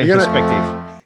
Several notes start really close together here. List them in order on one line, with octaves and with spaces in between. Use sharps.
A3 F3 F2